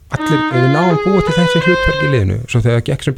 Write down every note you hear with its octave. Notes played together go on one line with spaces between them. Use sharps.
D#4
F4
G#4
B4
C5